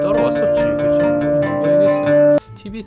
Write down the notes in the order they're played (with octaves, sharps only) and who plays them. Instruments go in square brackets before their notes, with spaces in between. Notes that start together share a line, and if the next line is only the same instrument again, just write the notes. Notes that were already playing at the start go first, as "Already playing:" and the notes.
Already playing: [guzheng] D3
F3 A#3
D3
F3 A#3
D3
F3 A#3
D3
G3 C4
D3
G3 C4
D3